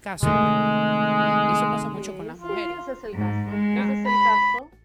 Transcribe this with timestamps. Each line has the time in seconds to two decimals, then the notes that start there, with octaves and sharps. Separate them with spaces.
0.23 C3 D#3 G#3 A3
2.42 F4
3.13 G#2
3.50 G#3
4.05 B5